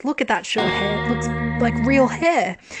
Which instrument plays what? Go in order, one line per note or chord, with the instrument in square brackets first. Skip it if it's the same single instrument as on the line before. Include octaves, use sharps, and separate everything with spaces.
[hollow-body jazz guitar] D#2 F#4 F#5 [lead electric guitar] A#3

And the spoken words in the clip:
Look at that short hair. It looks like real hair.